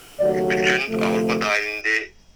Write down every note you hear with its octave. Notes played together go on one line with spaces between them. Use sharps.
D#2 C#3 F#3 A3 D5
D2 C3 F3 A3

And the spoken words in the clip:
bütün Avrupa dahilinde